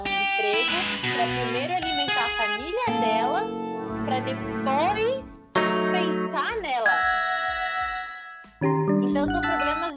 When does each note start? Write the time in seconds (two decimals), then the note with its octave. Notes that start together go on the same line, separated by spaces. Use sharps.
0.06 G4
0.54 E4
0.69 G#3 B4
1.03 B2
1.83 F#5
2.08 G#4
2.87 F#1 A#3 A4
3.70 A2 A3
5.56 F#3 A3 D#4
6.86 E5 F#5 E6 G#6 A#6
8.61 D#3 C#4 G4 A#5 C6
8.88 G3 D4
9.26 G#1 F#5 F#6
9.43 F#5 A5 E6 F#6 A6 B6
9.59 E6 F#6 D#7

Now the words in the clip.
um emprego para primeiro alimentar a família dela, para depois pensar nela. Sim. Então são problemas